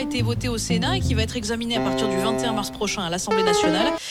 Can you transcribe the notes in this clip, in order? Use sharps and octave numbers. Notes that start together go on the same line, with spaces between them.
D4
A2
G#1
F3
A#1 C4
E2 C3
C3
A4
G#4
D#4
E4